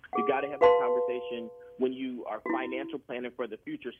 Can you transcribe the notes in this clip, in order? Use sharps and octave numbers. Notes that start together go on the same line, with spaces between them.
G#4 F#5
F#4 B4 F5 A5 C6
E4 F#4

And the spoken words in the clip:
You got to have that conversation when you are financial planning for the future.